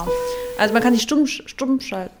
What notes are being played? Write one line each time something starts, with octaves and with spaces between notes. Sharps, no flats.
B4
A4